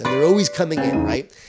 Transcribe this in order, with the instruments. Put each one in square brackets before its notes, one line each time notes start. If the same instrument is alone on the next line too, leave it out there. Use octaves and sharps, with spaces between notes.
[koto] B4 D5 [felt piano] C6
[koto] C#3 [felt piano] C4 B4
[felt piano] E2 D#4 D#7